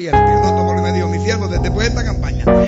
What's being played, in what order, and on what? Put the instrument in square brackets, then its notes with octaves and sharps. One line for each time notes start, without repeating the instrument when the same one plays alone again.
[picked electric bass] C2 G2 [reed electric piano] G#4 G#5
[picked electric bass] F#2
F1 B1
[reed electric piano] F#3 A#3 D5